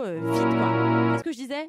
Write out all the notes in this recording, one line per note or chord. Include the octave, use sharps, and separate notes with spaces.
A#2 F#3 C#4 E4 A#4